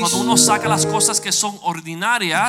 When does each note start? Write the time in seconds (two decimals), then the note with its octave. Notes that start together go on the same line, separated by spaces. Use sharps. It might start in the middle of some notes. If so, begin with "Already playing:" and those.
Already playing: A#4
0.12 B2
0.30 D#3
0.47 G#1
0.65 D#3
0.83 G#4